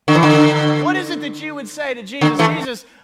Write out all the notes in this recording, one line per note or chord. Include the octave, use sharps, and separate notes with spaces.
D3
E3
D3
D3
E3 A3